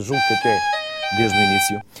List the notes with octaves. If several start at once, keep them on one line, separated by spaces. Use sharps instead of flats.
G5
G#5
D#5
G5
G5